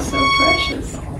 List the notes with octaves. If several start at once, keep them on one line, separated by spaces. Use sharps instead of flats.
C#6